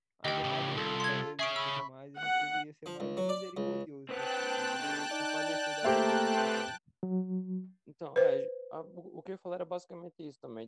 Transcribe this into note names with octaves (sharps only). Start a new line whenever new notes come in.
D2 G4 D#5 G5
A2 C#3
C2 F4 A4
C6 G#6
C#4 G#4 E5 C#6 D7
B5 C#6 E6
F#5
F3
C#2
F#3
D5
C#2
C4 B4 G5 A5 F#6
B2 D3
D#4 D5
A3 A#3 G4 C5 E5
C4 B4
F#3
B4 C5